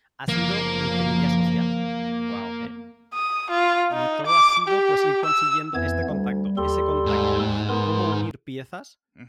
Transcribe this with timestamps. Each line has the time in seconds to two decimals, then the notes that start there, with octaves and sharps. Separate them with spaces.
0.28 F#1 F3 A#3
3.14 D#6
3.51 F4
3.93 D#4
4.26 D6
4.68 G4
5.25 E6
5.75 F2 E3 B3 G#6
6.09 D2 G3
6.57 D#2 G3 A4 C6
7.06 G#2
7.69 B3 A#4 C6